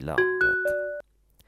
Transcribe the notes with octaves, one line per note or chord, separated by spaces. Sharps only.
F#4 G#6
F#4 F#6
D5